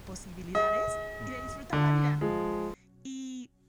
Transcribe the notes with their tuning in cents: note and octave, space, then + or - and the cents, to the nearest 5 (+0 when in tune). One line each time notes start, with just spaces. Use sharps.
G#4 +0 D#5 +40
D3 +0 A5 +10
F3 +0 G#3 +0